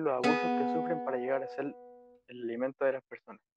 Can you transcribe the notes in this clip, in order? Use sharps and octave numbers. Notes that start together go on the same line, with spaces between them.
B3 G#4